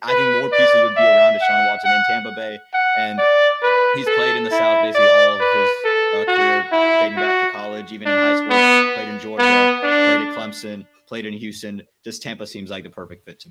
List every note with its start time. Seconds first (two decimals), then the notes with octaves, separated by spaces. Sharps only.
0.08 B4
0.52 D5
0.97 E5
1.41 F#5
1.85 F#5
2.74 F#5
3.18 D5
3.63 B4
4.07 A4
4.51 E4
4.95 D5
5.40 B4
5.85 A4
6.28 F#4
6.72 E4
7.17 F#4
8.06 D4
8.50 B3
9.38 B3
9.83 D4